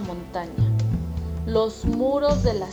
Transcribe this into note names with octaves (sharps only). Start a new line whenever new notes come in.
A2
D#2 E3
D4 F4
G1 F#3
D3